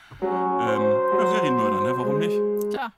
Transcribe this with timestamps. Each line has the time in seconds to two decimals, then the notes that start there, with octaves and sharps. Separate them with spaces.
0.22 F#3 C#4
0.67 C5
1.12 F#3
2.03 G#3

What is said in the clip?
Ähm, ja, Serienmörder, ne? Warum nicht? Klar.